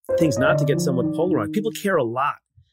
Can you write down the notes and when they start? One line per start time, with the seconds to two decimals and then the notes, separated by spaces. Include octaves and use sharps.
0.09 C5
0.19 E3 C#5
0.37 D#5
0.46 D3 D5
0.73 F3
1.00 D#3
1.28 D#3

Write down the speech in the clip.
things not to get somewhat polarized. People care a lot